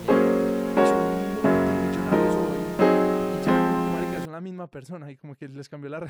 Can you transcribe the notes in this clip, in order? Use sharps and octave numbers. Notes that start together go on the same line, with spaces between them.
F#3 A#3 C#4 G#4 C5
G#3 C#4 F#4 A#4 C#5
F#2 C#3 F#3 A#3
F3 G#3 D#4 A#4
F#3 C4 D#4 G#4
F3 G#3 C4